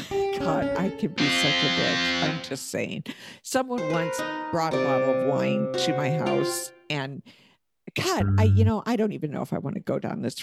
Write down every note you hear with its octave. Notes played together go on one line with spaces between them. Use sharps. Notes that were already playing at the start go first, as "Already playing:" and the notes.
G4
C#4
C#4
A4
C4 F4
C5
A#4 B4
D#4
C3 D5
F#4 C5
F4 F5 G5
G2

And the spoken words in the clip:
God, I can be such a bitch. I'm just saying. Someone once brought a bottle of wine to my house and God, I, you know, I don't even know if I want to go down this